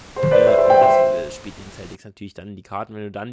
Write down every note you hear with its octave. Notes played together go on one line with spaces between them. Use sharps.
C5
B4 D5
C5 E5
C5 E5
E5 G5
C5 E5